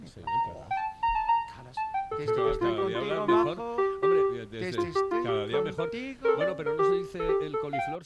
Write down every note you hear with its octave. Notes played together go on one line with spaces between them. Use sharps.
A#5
G5
A5
A#5
A5
A#5
A5
G5
A4
A4
G4
A4
F4
G4
F4
G4
F4
G4
G4
F4
G4
F4
G4
A4
A#4
A#4
A4
D5
A#4
G4
A4
G4
A4
F5
G5